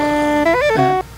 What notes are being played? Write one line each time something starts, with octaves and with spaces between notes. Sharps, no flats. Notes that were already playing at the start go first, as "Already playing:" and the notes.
Already playing: D4
E4
B4
D5
A4
F#4